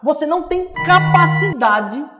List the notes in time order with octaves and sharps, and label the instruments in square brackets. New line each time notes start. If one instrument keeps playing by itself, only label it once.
[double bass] D#3 [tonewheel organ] B5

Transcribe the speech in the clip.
Você não tem capacidade